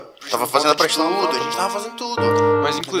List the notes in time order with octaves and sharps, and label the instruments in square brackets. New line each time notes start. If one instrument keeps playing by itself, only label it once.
[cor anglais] A#3
[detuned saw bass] G#2 [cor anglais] D4 [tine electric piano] A#4